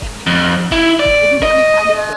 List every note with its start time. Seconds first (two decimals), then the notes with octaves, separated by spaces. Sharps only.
0.27 F2
0.72 E4
0.99 D5
1.43 D#5